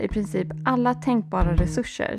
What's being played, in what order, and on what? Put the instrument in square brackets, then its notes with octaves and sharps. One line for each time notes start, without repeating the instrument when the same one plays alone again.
[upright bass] D#3
D#3
D#3